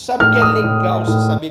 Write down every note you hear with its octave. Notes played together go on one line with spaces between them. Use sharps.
A2 F6
D#6
A2
A2